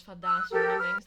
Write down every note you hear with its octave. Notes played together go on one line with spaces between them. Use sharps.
E6 F#6
G4 A4 A#4 E6
B4 F6